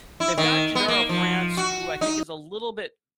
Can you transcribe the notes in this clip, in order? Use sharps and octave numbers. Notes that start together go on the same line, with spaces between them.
E4
D#3
B3
A#3
F3
F#4
D#4